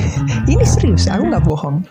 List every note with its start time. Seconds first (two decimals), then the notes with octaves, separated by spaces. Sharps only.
0.16 C#3
0.31 A2
0.43 C2
0.58 D#1
0.83 F2
1.07 G3
1.24 A#3
1.37 C2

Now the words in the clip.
Ini serius aku nggak bohong